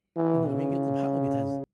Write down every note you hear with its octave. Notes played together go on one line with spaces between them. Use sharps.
E3
C#3